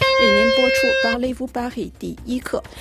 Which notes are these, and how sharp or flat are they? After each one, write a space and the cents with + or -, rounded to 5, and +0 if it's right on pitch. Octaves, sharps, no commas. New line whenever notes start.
C5 +30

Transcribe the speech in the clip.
为您播出 Parlez-vous Paris 第一课。